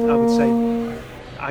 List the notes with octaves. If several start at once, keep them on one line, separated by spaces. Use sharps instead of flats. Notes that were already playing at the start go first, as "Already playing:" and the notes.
Already playing: A#3